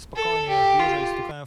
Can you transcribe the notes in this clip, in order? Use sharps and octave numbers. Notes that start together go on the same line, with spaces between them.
A4
G4
F4